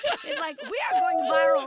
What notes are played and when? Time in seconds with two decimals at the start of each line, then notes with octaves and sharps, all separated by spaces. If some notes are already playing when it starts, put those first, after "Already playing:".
0.91 F#5
1.11 E5
1.31 C#5
1.42 C#5